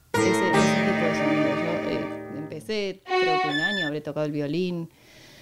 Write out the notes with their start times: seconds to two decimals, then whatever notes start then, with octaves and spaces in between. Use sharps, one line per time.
0.14 A2 A#4
0.53 D2 A2 D#3 D#4 G4 D5
3.09 F#4
3.52 A6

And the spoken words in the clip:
ese, ese tipo de sonido. Yo eh, empecé, creo que un año, habré tocado el violín